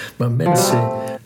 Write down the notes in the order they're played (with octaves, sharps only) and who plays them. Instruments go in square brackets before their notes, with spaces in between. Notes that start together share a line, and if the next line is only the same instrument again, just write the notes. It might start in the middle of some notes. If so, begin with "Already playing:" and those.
[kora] F3
B2
G3
C4
A3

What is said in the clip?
Maar mensen,